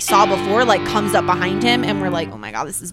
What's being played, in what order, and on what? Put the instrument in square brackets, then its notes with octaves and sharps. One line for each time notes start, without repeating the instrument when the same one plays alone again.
[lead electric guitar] G2 G5 [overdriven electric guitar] D3 [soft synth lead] F4